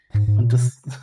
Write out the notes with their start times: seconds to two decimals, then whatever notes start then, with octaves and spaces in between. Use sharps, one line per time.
0.14 G#2
0.28 G#2
0.41 A#2
0.55 B2